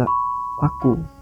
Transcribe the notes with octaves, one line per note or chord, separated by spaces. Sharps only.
B5 C#6